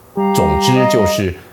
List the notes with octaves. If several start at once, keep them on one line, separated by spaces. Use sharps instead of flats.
G3 G4 F5 A#5
D#5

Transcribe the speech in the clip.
总之就是